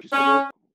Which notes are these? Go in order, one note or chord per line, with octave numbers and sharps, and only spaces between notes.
C#4